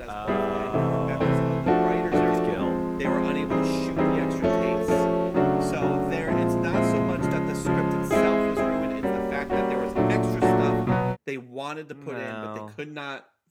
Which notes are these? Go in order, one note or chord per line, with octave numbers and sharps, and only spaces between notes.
G3 B3 E4 G#4
C3 E3 A3 C4
C3 E3 A3 C4
F3 A3 D4 F#4
F3 A3 D4 F#4
F3 G#3 C4
F3 G#3 C4
E3 G3 C4 D#4 G#4
E3 G3 C4 D#4 G#4
F3 A3 C#4
F3 A3 C#4
C#3 F#3 A3 D4 F#4
C#3 F#3 A3 D4 F#4
A#2 F3 G#3 C4 E4
A#2 F3 G#3 C4 E4
C#3 F3 G#3
C#3 F3 G#3
G#3 C4 E4 G#4
G#3 C4 E4 G#4
G3 A#3 C#4 F#4
G3 A#3 C#4 F#4
A#2 F#3 A3 D4 F#4
A#2 F#3 A3 D4 F#4
B2 F#3 B3